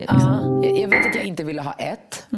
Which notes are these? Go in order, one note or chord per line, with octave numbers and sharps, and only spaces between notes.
C3
G4
C7